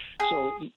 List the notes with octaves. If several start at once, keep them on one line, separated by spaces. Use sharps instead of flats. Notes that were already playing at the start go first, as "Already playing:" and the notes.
G#4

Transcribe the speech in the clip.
So